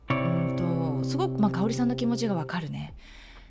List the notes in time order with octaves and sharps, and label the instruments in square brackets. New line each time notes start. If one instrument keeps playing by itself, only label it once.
[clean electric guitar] C3 E4 C#5 D5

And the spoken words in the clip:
うんとすごくまあ香織さんの気持ちがわかるね。